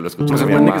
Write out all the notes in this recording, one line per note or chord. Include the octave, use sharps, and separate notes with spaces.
D3
A3 D4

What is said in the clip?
lo escuché. Me sorprende que